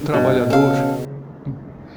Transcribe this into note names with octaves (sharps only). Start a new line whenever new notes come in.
G2 B2
C#4 A4 F5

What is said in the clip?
trabalhador.